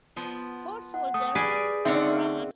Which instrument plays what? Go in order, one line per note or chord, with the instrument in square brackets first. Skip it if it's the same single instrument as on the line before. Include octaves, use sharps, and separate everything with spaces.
[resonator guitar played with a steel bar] F3 B3
[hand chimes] F#5
[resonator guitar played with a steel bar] A3 [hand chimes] D#6
[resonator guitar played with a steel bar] G3 [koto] G#4 B4 D5
[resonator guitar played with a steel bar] D3 C#4 D5 [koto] C4 F#5 [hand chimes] D#4 E5